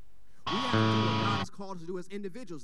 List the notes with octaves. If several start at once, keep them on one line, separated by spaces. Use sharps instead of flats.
G2 C#3
A2